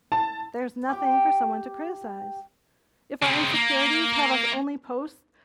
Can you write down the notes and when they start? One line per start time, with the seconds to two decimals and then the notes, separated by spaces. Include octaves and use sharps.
0.12 A5
0.89 G4 G5 D6
3.22 C#3 C4
3.53 A#3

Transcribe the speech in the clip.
there's nothing for someone to criticize. If our insecurities have us only post